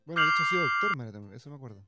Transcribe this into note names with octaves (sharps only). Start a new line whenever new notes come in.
D6 F6 G6 C7 F7 F#7